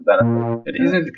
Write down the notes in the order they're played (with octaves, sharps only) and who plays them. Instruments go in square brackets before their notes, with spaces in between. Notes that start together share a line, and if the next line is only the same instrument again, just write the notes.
[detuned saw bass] A#2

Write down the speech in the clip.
benefit. It isn't.